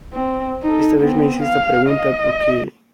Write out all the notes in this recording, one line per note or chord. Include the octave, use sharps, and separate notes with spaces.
C4
D#4 A4
B3 C4
F5
D#5